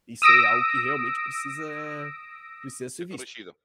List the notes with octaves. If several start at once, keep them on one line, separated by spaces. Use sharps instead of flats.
D#6 E6 A#6 D7